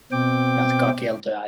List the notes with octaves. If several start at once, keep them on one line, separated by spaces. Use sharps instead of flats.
B2 C4 G5 D6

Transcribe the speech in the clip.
jatkaa kieltoja.